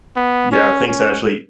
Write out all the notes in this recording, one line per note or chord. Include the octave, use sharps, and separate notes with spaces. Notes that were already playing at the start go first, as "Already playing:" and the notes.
B3
C#4
C#4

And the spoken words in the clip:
Yeah, thanks, Ashley.